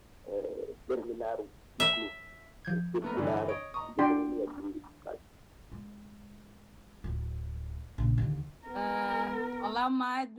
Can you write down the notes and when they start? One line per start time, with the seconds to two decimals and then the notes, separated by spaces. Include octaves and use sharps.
1.80 E5
2.65 F3 G6 G#6
3.02 A3 B3 A#4
3.17 G2 D3 E3
3.49 C#5 D#5 D7
3.74 D#5 A#5 C#6 D#6
3.99 D4 F#4 D5 G5 C6
5.72 G#3
7.04 D1
7.98 A#1 C#3
8.18 D#2 D3
8.67 B3 A#4